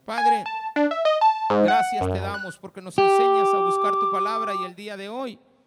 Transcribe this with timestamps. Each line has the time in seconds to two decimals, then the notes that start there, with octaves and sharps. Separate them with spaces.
0.18 G#5
0.46 A5
0.76 D4
0.91 E5
1.05 D#5
1.21 A5
1.50 G#2
1.68 F#5
2.01 F#2
2.34 F#6
2.98 G4 D6